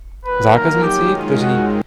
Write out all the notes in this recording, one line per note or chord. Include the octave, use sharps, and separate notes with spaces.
D#3 F#3 A#3 B4
A#4
D#3 G#3 C#4 F4 G4
F#2 D#3 G#3 C4 F#4